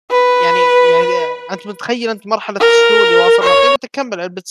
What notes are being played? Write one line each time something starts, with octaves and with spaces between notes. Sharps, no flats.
B4
A#4
C#5